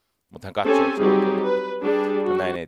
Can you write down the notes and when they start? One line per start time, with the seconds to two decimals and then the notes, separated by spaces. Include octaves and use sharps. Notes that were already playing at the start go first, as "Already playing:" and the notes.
0.64 C4 C#4 G4 A4 G#5
0.99 F#3 G3 C4 D#4 G4 G#4
1.44 B4
1.83 G3 D4 G4 G#4
2.23 F#4